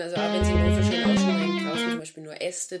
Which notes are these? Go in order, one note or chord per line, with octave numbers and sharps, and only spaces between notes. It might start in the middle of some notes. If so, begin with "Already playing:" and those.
G#3
E2
E2
F2
G2
A#3
G#3 C4
G3 C#4
E4
F4
E4
A#3